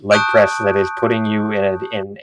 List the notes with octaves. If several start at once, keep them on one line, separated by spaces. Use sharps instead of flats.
A5 C#6 D#6 F#6 G6 D7